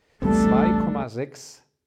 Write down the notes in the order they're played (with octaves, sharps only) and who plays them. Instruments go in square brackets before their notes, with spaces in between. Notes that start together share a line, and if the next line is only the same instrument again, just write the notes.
[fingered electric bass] A1 D2 [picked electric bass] G3 B3 C4 [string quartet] A3 D4 [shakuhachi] A4